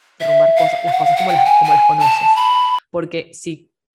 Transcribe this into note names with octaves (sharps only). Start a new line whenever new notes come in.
E5
F5
F5
F#5
F5
F#5
G5
G#5
G#5
A5
B5